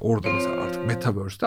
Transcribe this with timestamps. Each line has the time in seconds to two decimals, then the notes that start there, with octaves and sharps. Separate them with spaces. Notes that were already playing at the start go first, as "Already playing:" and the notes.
0.24 F3 C4 C5 C#5